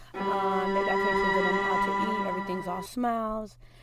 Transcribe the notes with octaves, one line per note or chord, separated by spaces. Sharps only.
G3 B5